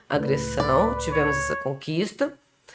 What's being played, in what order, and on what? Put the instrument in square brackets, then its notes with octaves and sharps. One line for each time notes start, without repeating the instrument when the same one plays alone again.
[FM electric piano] C#2 A2 [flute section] B4
[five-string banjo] D5
[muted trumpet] C#5